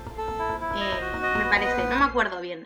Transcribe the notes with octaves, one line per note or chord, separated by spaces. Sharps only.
A4
E4
E4
D#5
F#4
D#5
B3
B4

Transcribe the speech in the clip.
Eh, me parece, no me acuerdo bien.